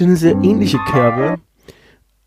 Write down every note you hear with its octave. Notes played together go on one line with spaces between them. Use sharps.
G2 C4
A5 C6 C#6 D#6 A6
D5 F5 G5 D6 B6
D4 E4 C#5 D#5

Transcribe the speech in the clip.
eine sehr ähnliche Kerbe.